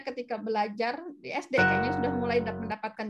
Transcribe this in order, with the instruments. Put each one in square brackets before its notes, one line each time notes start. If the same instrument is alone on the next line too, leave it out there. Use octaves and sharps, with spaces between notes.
[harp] F#1 F#4 A#4 F#5 E7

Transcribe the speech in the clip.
ketika belajar di SD kayaknya sudah mulai mendapatkan